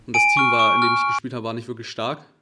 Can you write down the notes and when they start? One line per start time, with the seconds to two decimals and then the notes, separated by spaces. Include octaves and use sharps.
0.14 G#5 D7
0.37 C#6 F6
0.59 C#6
0.82 F6